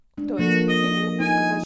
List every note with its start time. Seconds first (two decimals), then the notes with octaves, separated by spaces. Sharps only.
0.18 G#3 D4
0.39 F3 A#3 F#4 A4
0.69 D#5
1.20 D#4 G#5